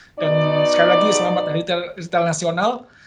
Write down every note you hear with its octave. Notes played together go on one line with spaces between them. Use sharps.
B2 B3 D#4 D5